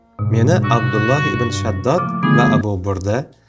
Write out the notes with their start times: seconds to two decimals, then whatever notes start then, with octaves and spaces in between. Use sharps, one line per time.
0.19 G#2 B2
0.64 G2 C3 F#4
1.98 A2 C#3 F3 A#3 D6
2.23 D3 D#3 G3 A3 B3 F4 G#4